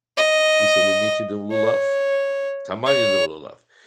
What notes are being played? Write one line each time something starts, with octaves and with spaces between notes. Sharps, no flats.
D#5
C#5
C#5